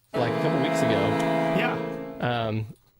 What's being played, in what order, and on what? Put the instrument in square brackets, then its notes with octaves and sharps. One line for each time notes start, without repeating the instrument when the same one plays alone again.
[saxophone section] C#3 E3 A3 A#3 C4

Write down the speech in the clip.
like a couple weeks ago. Yeah. Um,